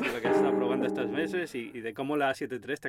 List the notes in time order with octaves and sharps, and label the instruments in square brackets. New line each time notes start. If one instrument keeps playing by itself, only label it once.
[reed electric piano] G3 D4 D#4 G4 G#4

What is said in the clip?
y de lo que has estado probando estos meses y, de cómo la A73 te